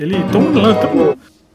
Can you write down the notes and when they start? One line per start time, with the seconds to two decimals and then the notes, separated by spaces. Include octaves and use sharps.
0.13 F#3 G3 A#3 C4 D#4
0.28 D2 A#2 D3 F#3 G3 F#4
0.40 D4 F#4 C5
0.52 G2 B2 G#3 B3 E4 C5
0.67 G#4 A4 B4 D#5 F5 F#5
0.97 E3 C4 C#4 F#4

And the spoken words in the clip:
Ele. Tão, Quando- tão, quando-